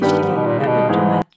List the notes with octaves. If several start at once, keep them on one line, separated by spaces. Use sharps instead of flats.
G2 D#3 G3 B3 G4
G#2
B2
A#2
C#3
B2
G#2 E3 G#3 D#4